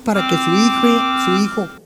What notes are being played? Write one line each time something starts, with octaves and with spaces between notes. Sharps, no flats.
C4 D6 F6